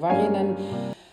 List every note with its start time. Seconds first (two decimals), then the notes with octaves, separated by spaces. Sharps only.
0.10 G2 G3 A#3 C#4 F5 G#5
0.71 C3 G3 A#3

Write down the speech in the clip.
Waarin een